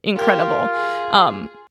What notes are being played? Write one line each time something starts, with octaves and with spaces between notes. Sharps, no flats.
F4 G4 A#4
G#4